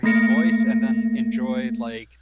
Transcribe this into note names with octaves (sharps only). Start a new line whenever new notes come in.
A3 A#3 A#6 C#7